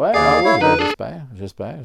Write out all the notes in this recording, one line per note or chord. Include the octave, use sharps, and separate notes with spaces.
D#2 G#4 D5 F5
E4 C#5
D3 D#4 B4
D4 G#4 A4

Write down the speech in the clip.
Ouais, ah oui, ben, j'espère, j'espère.